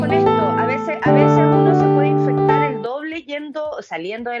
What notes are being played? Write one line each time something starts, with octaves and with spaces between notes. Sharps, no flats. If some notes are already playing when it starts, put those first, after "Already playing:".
Already playing: A2 E3 B3
G4
A4
A4
D3 A3 D4 G4
A4
A4
G4
F#4
G4
G4
A4